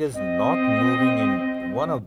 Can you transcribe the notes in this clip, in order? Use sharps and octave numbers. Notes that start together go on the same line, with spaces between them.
C4 D#5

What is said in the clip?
is not moving in one of